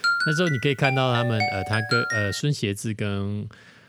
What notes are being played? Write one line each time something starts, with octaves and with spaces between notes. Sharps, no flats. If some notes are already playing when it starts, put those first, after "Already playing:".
F6
F#6
B6
G5
D5
F#5
G#6
F6
A#6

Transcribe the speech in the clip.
那时候你可以看到他们呃，他跟呃孙协志跟。